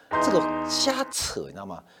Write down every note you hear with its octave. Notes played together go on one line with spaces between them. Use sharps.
E2 D#4 A#5 C6 D#6 G6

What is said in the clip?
这个瞎扯，你知道吗？